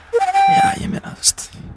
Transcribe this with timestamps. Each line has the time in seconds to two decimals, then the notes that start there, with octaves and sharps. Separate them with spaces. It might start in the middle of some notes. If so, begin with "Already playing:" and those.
0.13 A#4
0.20 G5
0.26 F#5
0.33 G5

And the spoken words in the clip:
já ég meina þú veist.